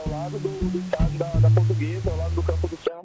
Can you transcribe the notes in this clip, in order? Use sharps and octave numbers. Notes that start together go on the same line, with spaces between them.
D3
F#3
D3 D#3
A2
E2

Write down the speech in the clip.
ao lado do, do estádio da, da Portuguesa, ao lado do Campo do Serra